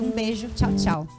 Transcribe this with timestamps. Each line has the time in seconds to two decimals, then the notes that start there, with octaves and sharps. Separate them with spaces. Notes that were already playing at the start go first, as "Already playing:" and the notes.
Already playing: A3
0.61 G2 D3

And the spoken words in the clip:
Um beijo. Tchau, tchau.